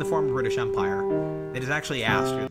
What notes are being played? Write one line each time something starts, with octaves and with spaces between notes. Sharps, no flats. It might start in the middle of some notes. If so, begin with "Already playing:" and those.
Already playing: G3
G3
D#3
C3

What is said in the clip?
the former British Empire that is actually asked